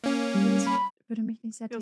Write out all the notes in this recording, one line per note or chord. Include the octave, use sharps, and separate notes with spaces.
A#3 C#4
G3
B5